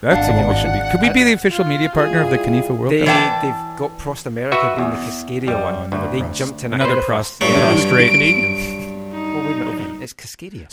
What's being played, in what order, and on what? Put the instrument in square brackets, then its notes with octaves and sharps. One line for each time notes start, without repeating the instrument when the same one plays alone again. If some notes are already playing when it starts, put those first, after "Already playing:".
[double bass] G#1 [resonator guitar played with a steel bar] D4 F5 A5 [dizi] F#5
[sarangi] F4
[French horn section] G3 E4 F4 [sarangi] G#4
[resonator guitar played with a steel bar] E3 C5 D5 F#5 G5 A5
[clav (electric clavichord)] F#4 B4 E5
E2
G3
D2
B4 C5
[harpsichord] G2 F#3 [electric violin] D7
[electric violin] D#4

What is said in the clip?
That's the taking one we option. should be. Could we be the official media partner of the CONIFA World Cup? They they've got Prost Amerika being the Cascadia Oh, one. another they Prost. jumped in Another ahead of Prost. us. Maybe Yeah. we could be Prostrate. Canadian. Well, we're not in it. It's Cascadia.